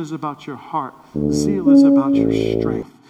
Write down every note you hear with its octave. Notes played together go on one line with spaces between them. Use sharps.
D2
C#4
A1